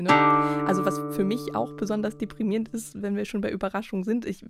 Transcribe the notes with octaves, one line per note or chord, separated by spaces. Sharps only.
D3 D#4 G4 A5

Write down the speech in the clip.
Ne? Also was für mich auch besonders deprimierend ist, wenn wir schon bei Überraschungen sind, ich